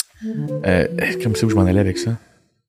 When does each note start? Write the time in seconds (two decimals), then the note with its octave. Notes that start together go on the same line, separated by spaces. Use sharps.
0.22 A3
0.36 D3
0.49 C5
0.61 B4
0.89 F3
1.07 F#4
1.30 A4
1.47 E4
1.67 C#4
1.93 F4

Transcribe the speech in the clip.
euh, comme ça où je m'en allais avec ça?